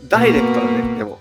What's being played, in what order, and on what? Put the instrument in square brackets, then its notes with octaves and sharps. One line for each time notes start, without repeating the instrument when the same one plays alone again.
[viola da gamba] B2 A#3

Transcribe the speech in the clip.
ダイレクトだね、でも。